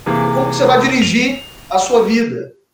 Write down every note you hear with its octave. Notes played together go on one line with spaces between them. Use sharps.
C3 E3 A#3 G#4
F7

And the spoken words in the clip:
é como que você vai dirigir a sua vida.